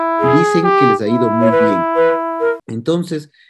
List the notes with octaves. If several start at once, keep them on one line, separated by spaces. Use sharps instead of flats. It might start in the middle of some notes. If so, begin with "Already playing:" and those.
Already playing: E4
G#4
G4
E4
C#5
B4
B4
A#4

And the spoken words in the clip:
Dicen que les ha ido muy bien. Entonces,